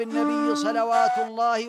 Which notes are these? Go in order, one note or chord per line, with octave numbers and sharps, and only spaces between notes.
D4
F#5